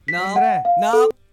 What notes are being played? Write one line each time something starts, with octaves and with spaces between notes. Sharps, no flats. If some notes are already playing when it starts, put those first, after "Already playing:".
B6
F#5
F5
A4